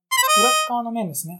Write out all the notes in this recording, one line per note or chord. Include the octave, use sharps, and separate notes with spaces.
C6
B5
C5
D#5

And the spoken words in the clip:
裏側の面ですね。